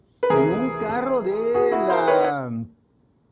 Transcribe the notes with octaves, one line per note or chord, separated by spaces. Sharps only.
B4
D2 C3 E3 G#4 A#4
F#4 G#4
E4 F#4
A#4 C5
B4 C#5